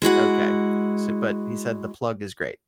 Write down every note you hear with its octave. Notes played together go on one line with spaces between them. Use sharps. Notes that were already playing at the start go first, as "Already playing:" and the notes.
G#3 E4 F#4 F#5